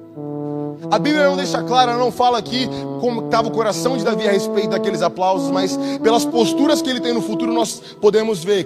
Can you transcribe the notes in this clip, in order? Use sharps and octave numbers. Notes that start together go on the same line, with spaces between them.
D3
E3
F#3
E3
D3
C#3
D3
E3
A3
C#4
C#4
D4
E4
E4
E4